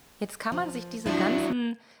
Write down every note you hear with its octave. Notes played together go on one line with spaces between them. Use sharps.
F3
F3 F#3 D4 E4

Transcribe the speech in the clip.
Jetzt kann man sich diese ganzen